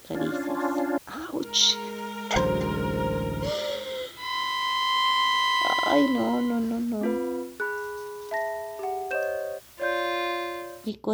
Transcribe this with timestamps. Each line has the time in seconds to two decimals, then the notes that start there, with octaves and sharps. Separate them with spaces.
0.15 C#4 D4 F4
1.40 G#3 A#4
2.36 A1 D2 F#3 C5
4.20 B5 C6
7.01 C4 F4 B4
7.60 G#4 B5 F#6
8.31 E5 A5 A#6
8.79 G4 F#5
9.11 C5 C#5 D#5 G6 E7
9.80 F4 C#5 D5 G6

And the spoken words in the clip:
caricias. ¡Auch! Ay, no, no, no, no. Pico